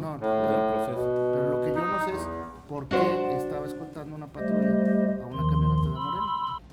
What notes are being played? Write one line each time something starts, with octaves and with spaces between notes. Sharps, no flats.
A2
B2
D#4
E2
D4 F#4 C5
G3 A3 G4 C5 D#5
D#2 D#3 F3 C6
B5 C6 E6